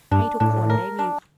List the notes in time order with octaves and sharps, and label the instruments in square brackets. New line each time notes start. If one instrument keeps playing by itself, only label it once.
[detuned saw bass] G2 [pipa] D4
[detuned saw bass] A2 [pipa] D4
[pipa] A#4
D4